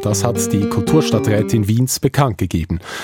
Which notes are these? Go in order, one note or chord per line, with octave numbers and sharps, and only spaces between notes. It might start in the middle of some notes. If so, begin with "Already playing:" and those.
Already playing: G4
G2
A#3
A#3
A#3 G4
C#3 G4
G3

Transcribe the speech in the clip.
Das hat die Kulturstadträtin Wiens bekannt gegeben.